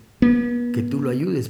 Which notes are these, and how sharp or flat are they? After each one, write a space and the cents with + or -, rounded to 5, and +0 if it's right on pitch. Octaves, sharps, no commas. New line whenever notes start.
B3 -40